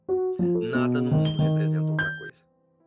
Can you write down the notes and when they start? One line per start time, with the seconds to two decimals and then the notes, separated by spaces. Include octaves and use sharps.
0.09 F#4
0.39 F3
0.54 A4
0.75 B2
1.11 D#3
1.25 G7
1.39 D#3
1.99 G6